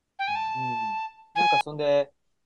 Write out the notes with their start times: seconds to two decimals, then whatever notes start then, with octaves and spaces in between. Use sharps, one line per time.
0.19 G5
0.28 G#5
0.35 A5
1.36 G#5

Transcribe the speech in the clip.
うん。なんかそんで、